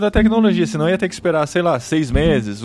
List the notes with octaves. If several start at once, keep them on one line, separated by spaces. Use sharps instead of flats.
A3
G#3
G#3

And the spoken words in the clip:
da tecnologia. Senão ia ter que esperar, sei lá, seis meses,